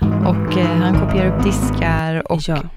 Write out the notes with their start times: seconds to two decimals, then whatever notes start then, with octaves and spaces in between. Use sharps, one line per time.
0.01 G#2 E3
0.11 G#3
0.22 F#3
0.32 E3
0.47 G#2
0.63 E3
0.93 G#1 D#3
1.08 D#3
1.17 E3
1.39 G#1 B3
1.62 B3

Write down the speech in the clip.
Och eh, han kopierar upp diskar och ja.